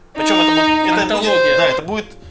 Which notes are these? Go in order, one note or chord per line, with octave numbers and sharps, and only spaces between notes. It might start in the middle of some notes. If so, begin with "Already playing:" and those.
D#4
C5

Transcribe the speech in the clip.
причем это будет... Это Антология. будет- да, это будет